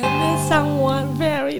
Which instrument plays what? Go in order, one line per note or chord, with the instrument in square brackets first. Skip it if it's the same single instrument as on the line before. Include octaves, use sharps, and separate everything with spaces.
[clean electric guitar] D2 G2 G4 C5 G#5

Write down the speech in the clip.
I met someone very